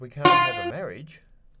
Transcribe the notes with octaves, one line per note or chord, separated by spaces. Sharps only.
F4